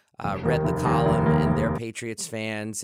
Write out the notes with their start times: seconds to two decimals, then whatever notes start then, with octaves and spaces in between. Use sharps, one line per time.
0.24 F1
0.43 D#2 D#3 A#3
0.65 F1
0.85 D#2 D#3 A#3
1.06 F1
1.26 D#2 D#3 A#3
1.47 F1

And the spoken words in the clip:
uh, read the column and they're Patriots fans.